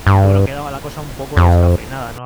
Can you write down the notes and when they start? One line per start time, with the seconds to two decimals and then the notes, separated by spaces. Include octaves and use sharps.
0.07 G2
1.37 F2